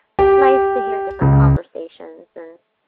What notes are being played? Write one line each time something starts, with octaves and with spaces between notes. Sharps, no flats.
G4
C#2